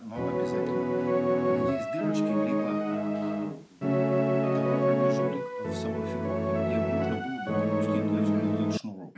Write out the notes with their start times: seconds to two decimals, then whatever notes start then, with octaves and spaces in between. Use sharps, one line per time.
0.16 E2 B2 F#3 C#4 B4
0.53 A4
0.62 B4
1.07 C#5
1.38 C#5
1.68 E5
1.98 D#3 G#3 D#4
2.29 C#5
2.59 D#5
2.81 F#5
2.90 E5
3.81 C#3 F#3 A3 C#4 E5
4.12 E5
4.43 D#5
4.65 B4
4.73 C#5
5.18 B4
5.64 F#2 E3 A3 A4
5.94 B4
6.25 C#5
6.55 E5
7.01 F#5
7.47 G#2 E3 A3 D#4 C#5